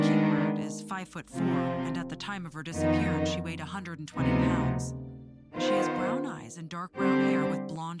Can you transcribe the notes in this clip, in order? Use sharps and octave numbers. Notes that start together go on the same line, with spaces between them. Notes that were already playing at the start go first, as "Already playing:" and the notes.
Already playing: D#3 G#3 B3 D4
C3 F3 C4 F4
F2 D#3 B3 D#4
D2 C3 F3 B3 D#4
D#3 B3 F4 C5
D3 G3 C4 G4 C5